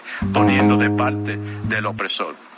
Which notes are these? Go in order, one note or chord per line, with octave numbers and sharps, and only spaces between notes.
G2
G#2
G2
G#2
A2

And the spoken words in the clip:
poniendo de parte del opresor,